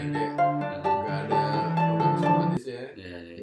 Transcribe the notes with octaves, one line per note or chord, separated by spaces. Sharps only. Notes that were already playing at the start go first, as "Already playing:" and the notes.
Already playing: D3
A4
C5 F5
D4
G4 D5 A5
D3 D4
G4 D5 A5
E3 A4
D5 A5
D3 F3 A4
D5 A5